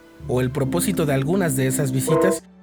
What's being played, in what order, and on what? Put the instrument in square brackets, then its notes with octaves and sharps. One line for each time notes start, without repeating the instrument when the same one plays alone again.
[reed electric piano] D2
[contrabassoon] C2
[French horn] E4 [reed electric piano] A#4 B4 C6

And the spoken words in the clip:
o el propósito de algunas de esas visitas,